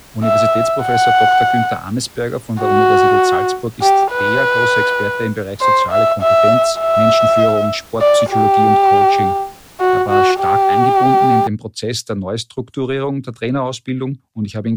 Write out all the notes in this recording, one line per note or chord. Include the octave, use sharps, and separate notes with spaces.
E5
F#5
F#4
G4
B4
C5
E5
E5
E5
D5
G4
F#4
F#4
G4